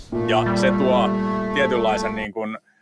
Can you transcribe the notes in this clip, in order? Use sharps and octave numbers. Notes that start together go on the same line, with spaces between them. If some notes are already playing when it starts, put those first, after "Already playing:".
A#2 A3
G3